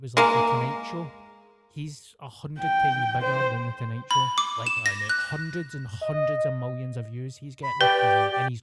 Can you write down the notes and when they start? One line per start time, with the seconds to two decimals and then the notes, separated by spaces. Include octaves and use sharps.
0.17 G#3 A#3
2.60 G5
3.22 C5
4.11 B5
4.38 D6
4.67 E7
4.86 A#6
5.09 F#6
6.02 D#5
7.63 B5
7.81 G4 B4 D5 G5
8.32 G4 D5